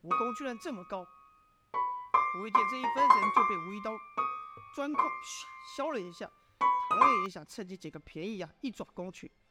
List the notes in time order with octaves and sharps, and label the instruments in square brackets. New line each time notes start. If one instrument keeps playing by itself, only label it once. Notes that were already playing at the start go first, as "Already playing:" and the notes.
[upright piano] C#6 D#6
B5 C#6
C6 D6
C6 D6
A#5
B5
C6
C#6
C6 D6
C#6 D#6
C#6
C6 D6
B5 C#6
D#6
C6 D6